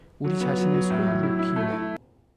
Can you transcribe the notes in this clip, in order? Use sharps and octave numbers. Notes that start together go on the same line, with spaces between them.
F#3
B3
F#3
F#3
A2
A2
E4
E4
A3
E4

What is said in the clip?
우리 자신의 소유를 비워,